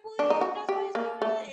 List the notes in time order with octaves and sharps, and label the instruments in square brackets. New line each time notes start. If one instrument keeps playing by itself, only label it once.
[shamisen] D4
D#4
F#4
G4
A#3
A3